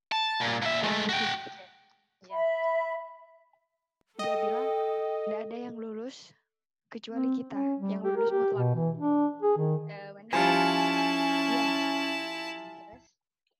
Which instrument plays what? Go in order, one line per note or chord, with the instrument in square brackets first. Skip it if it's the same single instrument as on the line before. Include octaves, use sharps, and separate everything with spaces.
[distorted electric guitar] A5
A#2
A#2 E5
G#3 A3
F#4 G5
[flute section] E5 B5
[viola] A4 [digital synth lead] D#5 [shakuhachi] G5
[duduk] C4
C#4
G3
G4
A#4
G4
B2
E3
D4
G#4
D#3
[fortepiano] F3 G3 F4 [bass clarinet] C#4 [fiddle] E4 A5 [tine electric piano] G#5